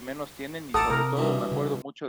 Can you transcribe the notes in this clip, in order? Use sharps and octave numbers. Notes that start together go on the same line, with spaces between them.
A1 A4 F#5 A#5 D6 D#6
C3 A#4
G2 B2 E3
C#3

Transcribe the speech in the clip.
menos tienen y sobre todo me acuerdo mucho